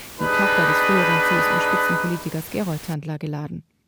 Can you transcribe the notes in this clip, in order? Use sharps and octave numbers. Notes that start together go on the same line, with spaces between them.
G3 D4 D#4 G#4 B4 B5